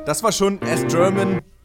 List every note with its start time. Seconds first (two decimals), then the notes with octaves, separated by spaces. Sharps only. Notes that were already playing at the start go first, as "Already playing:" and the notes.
Already playing: D#4
0.62 A#2
0.71 C3
0.86 A#2
1.00 A2
1.16 A#2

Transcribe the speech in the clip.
Das war schon as German,